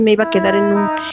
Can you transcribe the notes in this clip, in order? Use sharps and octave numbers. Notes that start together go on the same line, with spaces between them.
E4
D#4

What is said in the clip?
me iba a quedar en un,